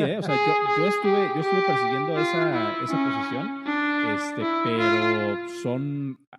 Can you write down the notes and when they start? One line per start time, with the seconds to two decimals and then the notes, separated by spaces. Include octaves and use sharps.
0.29 G#4
0.68 G#4
1.05 G4
1.42 G4
2.16 F4
2.54 E4
2.91 C#4
3.66 D4
4.41 E4
4.78 F4